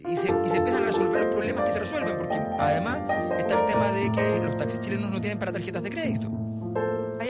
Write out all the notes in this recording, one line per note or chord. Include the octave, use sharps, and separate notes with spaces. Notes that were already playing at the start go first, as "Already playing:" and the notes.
F4
G4
G2 F4 A4
F4 A4
G2
G4
F3
F4 A4
A3 C5 D#5
G2
D5 F5
G2
F3 C5 D#5
A3 D#5 G5
G5
G2 D5 F5
G2
D#5 G5
F3
C5 D#5
A3
A#4 D5
A2 A#4 D5
A2
C5 D#5
F3
A#3
A2
A2
F3
A#3
A2
A2
F3
A4 C5
A#3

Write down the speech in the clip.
y, se, y se empiezan a resolver los problemas que se resuelven, porque además está el tema de que los taxis chilenos no tienen para tarjetas de crédito. Hay